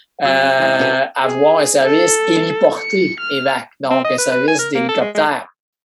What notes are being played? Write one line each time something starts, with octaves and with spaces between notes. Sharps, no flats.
F#3 C4 E6
E3 G#3 C#4 G#4
C#4 F#4 A4 B4
G#4
A4
C#7
F6
C4
D#5
B4
B4
G#5
A#4
A#3
A4
G#3
G#3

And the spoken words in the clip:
euh, avoir un service héliporté EVAC, donc un service d'hélicoptère?